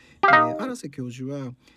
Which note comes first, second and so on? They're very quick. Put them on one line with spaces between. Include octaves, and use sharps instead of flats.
G4 F5 D#4